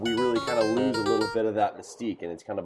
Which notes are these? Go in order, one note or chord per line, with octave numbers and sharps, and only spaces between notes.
F#5
B4
C#4
A4
C5
G#2
A#4
G4
A#4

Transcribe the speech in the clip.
we really kind of lose a little bit of that mystique, and it's kind of